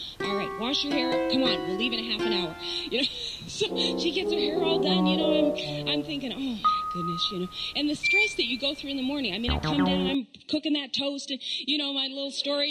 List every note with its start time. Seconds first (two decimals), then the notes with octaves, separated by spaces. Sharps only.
0.20 G4 C#6
0.90 E4 F#5 B5
1.12 C5
1.45 F#4 B5
2.19 F4 G5 A5
3.67 F#3 C4 E4 F4 A4 A#4
4.21 G#3 E4 G4 G#4
4.50 E3 B3 C#4 F#4 G4
4.84 F#3
5.17 D#2 D#4 F#4 A4 B4 D5
5.64 D3
6.65 D#6
8.03 D7
9.48 D2
9.64 D#3
9.79 F#3